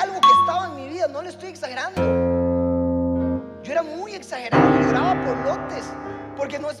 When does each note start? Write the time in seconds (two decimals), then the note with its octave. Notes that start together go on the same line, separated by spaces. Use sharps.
0.23 C#6
1.97 F2
4.52 D2 A2 C3 D#3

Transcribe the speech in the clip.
algo que estaba en mi vida, no le estoy exagerando. Yo era muy exagerado y oraba por lotes, porque no es